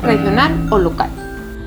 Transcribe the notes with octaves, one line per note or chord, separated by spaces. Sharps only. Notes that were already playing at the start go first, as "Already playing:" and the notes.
E3 C#4 D#4 D5
F6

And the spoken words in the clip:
regional o local.